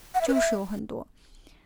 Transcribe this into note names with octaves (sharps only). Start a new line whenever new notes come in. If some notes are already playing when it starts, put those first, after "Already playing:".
F#5
E5
B4
E5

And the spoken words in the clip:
就是有很多，